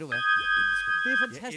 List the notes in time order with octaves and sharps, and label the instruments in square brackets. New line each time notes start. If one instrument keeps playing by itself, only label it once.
[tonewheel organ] D#6 G6 G#6